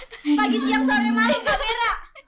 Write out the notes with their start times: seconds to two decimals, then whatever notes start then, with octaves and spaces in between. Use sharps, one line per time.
0.24 D4
0.36 C4
0.49 A#3
0.60 C4
0.93 A#3